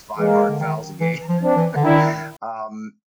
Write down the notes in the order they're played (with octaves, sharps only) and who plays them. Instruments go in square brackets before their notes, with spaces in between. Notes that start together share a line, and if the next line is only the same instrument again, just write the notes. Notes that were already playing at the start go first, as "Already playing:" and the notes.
[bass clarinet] E3 [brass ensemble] G#3 A#3
[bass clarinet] D3
D#3
E3
F3
[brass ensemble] C4 D4
[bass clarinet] E3
D3
[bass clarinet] D#3 [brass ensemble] D4 E4